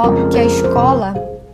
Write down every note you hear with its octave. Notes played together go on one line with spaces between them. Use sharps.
F2 C#3 G#3 A#4
A#4
C5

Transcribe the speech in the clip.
que a escola